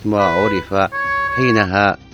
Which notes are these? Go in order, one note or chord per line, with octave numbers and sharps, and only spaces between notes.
B4
C#5
C#5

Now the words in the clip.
ما عرف حينها